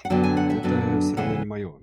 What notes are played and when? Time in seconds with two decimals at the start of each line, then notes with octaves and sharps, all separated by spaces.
0.05 F#5
0.10 F#2 D3 F#3 B3 D4 G5
0.24 G#5
0.37 F#5
0.50 E5
0.63 F#2 D3 F#3 B3 D4
1.17 D2 C#3 E3 G#3 F#5